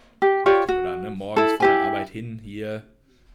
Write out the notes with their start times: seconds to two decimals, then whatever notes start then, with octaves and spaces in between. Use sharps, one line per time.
0.22 G4
0.46 F4 G4 C#5 D5
0.68 F#4
1.36 E4 A4
1.60 E4 G4 G#5